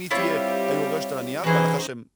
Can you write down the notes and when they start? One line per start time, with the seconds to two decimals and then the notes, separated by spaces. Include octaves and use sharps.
0.11 G3 C4 E4 F4 G4 C#5
1.44 E3 C#4 D#4 F#4 G#4 C5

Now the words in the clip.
היא תהיה היורשת על הנייר, בהנחה שהם